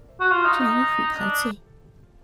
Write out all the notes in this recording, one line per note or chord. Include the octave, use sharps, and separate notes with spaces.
F#4
F4
D#4
D#4
D4